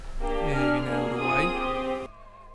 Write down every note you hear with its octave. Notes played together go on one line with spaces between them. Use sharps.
A#3 D4 G4
D4 G#4 F6
A#3 D4 G#4
C4 F4 G#4 D#6
C4 G4